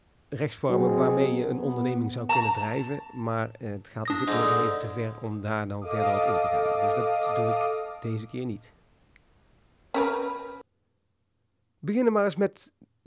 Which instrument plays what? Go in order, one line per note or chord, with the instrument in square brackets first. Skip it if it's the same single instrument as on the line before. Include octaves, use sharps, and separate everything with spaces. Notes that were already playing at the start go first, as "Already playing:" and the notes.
[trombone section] B2 C4 G#4 [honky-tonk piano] F#3
[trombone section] B3
[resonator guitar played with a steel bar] A5 A#5
[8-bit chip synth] D4 D#6 A#6
[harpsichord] G#2 D3
[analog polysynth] A4 D#5 F5 D6 D#6
[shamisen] C#4 A#4 B4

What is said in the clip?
rechtsvormen waarmee je een onderneming zou kunnen drijven, maar uh, het gaat op dit moment nog even te ver om daar dan verder op in te gaan. Dus dat doe ik deze keer niet. Beginnen maar eens met